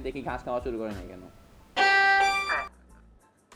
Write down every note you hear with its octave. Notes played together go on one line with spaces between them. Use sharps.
G4
D6